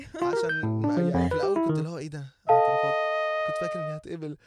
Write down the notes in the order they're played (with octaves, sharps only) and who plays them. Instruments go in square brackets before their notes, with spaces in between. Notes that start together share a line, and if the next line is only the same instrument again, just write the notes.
[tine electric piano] F4
A#4
G6
A2
D4
F3
F2
B4
G4
E4
D#3
[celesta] A4 F5 A5 [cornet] D#5